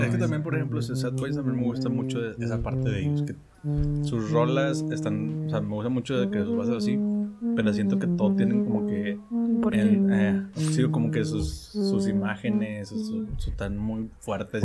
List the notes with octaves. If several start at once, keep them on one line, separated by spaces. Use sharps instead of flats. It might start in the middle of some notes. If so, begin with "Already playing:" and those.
Already playing: A#2
C3
A#2
C3
C3
D3
C3
A#2
C3
A#2
C3
D3
D3
D#3
G3
G#3
A#3
A#3
G#3
A#3
G#3
G3
F3
G3
G3
G#3
G#3
A#3
A#3
G#3
G#3
G3
D#3
G#3
G3
G#3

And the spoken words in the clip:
es que eso. también, por ejemplo, Sad Boys también me gusta mucho de- esa parte de ellos. Que sus rolas están. O sea, me gusta mucho de que sus bases así. Pero siento que todo tienen como que. ¿Por qué? en, eh, sí, como que sus, sus imágenes su, su- su- tan muy fuertes.